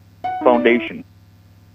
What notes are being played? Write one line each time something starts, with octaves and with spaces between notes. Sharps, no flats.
F#5
D#4
D5
E4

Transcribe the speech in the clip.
foundation